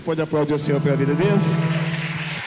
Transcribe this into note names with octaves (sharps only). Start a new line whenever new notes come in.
D3 E3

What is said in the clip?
pode aplaudir o Senhor pela vida deles?